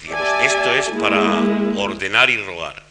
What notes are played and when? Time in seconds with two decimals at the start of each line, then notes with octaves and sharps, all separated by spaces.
0.12 G4 D5 E5 G#5 A5
0.90 G#3 A#3 E4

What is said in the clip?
Digamos, esto es para ordenar y rogar.